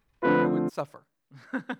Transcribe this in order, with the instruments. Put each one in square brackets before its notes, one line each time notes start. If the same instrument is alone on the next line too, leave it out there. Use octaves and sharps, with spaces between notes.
[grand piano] D3 F3 A3 C4 F4 [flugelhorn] B4